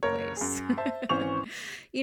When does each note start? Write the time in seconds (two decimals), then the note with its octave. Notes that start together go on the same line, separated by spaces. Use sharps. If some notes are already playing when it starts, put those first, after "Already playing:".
0.03 F#1 A#4 C#5
0.37 F#2 G#4
0.77 C5 E5 A5
1.09 G#1 E3 C#4 C5 C#6 F7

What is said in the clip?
place. you